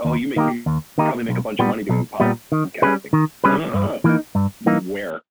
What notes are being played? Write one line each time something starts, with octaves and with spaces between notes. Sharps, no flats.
D#2
D#3 A#3 D#4 G4
D#2
D#3 A#3 D#4 G4
B1
A#2 G3 B3
B1
A#2 G3 B3
D#3
G3 C#4 G#4 B4
D#3
G3 C#4 G#4 B4
G2
E3 A#3 D#4
G2
E3 A#3 D#4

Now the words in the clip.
Oh, you make you probably make a bunch of money doing podcasting. Where?